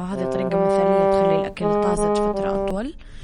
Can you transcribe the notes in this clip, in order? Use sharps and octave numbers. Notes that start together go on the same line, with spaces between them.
C3
G3
G#3
G#3
G3